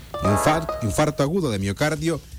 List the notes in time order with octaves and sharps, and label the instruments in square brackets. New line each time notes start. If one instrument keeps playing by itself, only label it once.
[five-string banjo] D5
[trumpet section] A3 C#4 E4 G#4 B4 [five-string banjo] D#5
[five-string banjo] E5
D#5